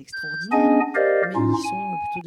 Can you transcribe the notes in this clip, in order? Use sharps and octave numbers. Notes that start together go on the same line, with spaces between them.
G6
B3 C#4 D4 G#4 D#5 G#5
G4 A#4 C5 D5 D#5 F5
A2 C#4 D#4 F4
G#5